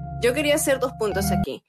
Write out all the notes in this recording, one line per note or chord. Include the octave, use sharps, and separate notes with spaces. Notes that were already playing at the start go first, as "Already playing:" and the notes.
Already playing: C#2 C#3 E3 F5
D#2 D#3 G3 F#5
F5